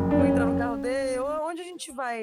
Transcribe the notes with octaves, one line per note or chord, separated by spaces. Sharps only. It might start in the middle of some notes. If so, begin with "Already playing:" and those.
Already playing: F#1 F2 C#3
D4
C#4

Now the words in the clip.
fui entrar no carro dele. "Ô, Onde a gente vai?